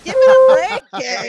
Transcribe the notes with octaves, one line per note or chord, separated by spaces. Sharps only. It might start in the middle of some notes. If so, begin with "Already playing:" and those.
C5